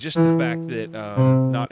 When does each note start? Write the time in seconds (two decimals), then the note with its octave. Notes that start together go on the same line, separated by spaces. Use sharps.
0.16 E3
1.17 C3